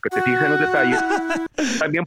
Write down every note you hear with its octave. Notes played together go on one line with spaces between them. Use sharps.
F#4 F#5
E4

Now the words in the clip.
que te fijes en los detalles, también